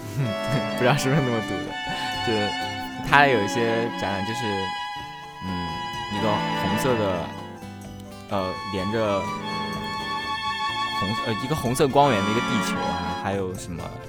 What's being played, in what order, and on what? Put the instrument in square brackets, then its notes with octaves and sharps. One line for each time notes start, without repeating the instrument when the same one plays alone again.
[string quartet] D3 G#3 D4 C#5 E5
D5 F#5
F#5 A5
F#3 C#4 E4 G#5 B5
G#5 B5
G#5 B5
E3 A3 D4
A5 C#6
A2 E3 G#3 B5 D6
A5 C#6
A5 C#6
F#3 A3 C#4 B5 D6
G#5 B5